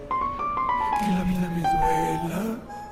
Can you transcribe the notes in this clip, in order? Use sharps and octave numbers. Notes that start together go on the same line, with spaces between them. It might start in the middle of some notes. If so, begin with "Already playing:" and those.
C6
C#6
D6
C6
B5
A5
G#5
G5
A5